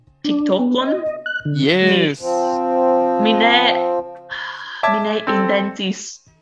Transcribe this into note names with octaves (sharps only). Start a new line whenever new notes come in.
D4
B3
D#5
F#6
D3
F3 C4
E5 A5 D6 G#6
C4 A4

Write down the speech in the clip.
TikTokon. Yes! Mi, mi ne... Mi ne intentis